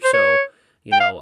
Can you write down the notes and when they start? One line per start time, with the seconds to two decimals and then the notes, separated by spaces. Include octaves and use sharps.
0.04 C5
0.13 C#5
0.92 G5
1.00 F5